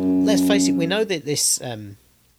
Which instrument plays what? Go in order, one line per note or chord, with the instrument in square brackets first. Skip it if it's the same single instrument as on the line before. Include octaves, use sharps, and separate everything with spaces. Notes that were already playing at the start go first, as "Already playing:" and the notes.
Already playing: [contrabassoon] F#2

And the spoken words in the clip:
let's face it, we know that this um,